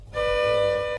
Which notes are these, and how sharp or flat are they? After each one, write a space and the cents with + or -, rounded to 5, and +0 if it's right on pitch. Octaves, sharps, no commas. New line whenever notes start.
B4 +0 D5 +30